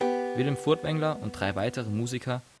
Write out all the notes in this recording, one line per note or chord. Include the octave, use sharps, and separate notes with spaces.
B3 G4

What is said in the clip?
Wilhelm Furtwängler und drei weitere Musiker